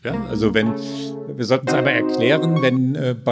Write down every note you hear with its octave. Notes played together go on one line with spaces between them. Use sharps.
C2 A#3
C#3 A3
C4 D#4 F#4 C5
C#6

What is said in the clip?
Ja? Also wenn, wir sollten es einmal erklären, wenn, äh,